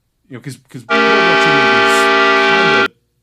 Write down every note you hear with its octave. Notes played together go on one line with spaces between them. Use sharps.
A3 C#4 G4 A#4